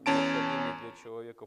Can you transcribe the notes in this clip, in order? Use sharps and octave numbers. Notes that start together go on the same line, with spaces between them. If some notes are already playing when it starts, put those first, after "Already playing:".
E2 C#4 A5 D7